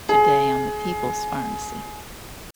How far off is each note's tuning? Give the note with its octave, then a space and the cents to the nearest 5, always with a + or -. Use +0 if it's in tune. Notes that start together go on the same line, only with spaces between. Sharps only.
G#4 +25